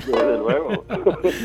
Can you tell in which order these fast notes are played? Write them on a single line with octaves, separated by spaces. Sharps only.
B4 C#5 D4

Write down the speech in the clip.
Desde luego.